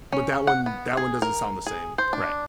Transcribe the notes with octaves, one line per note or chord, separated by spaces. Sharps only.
C#4
F#5
B3
G#4
A#4
G#4
C5
D4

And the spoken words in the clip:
but that one that one doesn't sound the same Right.